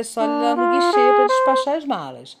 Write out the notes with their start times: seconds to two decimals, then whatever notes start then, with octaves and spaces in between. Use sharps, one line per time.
0.21 D4
0.57 F4
0.93 G#4
1.29 C5